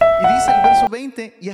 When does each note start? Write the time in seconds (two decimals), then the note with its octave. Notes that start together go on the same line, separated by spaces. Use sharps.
0.01 E5
0.24 F#5
0.48 G5
0.64 G5